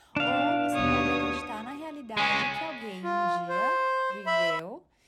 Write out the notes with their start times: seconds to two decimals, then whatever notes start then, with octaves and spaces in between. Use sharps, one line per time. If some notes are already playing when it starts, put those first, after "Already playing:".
0.16 B2 D4 F5
0.74 D#2 B2 C#5 D#6
2.17 G#3 C#4 G#5
3.04 F4
3.49 C5
4.27 E5 B5